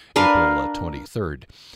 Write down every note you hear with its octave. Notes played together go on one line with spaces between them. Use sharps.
D4 A#4 B4 F5